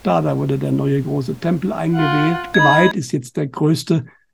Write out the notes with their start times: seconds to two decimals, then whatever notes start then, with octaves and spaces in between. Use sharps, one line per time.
1.92 F4 F#5
2.54 D#4 B5 G#6